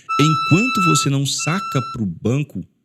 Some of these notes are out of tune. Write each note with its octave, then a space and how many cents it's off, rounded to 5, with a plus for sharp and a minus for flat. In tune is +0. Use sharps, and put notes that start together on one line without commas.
E6 +5
E6 +25